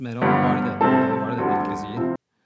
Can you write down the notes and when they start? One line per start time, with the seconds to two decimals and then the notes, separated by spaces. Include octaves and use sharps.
0.22 G1 G2 D3 G3
0.81 C3 G3 C4 A4
1.38 D2 D3 G3
1.97 C3 F3 C4